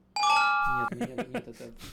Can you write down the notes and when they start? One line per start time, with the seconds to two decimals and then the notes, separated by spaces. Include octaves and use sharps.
0.16 G#5
0.23 D6
0.30 A5
0.36 F6